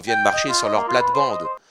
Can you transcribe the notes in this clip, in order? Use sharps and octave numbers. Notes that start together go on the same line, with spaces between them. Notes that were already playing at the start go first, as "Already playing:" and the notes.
G5
D#5
F4
D#5
A#3
F4
B4
C5
D#5
C5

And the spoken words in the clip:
vienne marcher sur leur plate-bande.